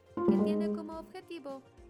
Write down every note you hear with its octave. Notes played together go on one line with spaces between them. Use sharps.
F4
G3
G#3